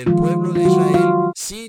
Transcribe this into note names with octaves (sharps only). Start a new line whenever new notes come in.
D#3 F3 G#3 F4
F4
D#3 F#3 G#3 F#4
F4 F5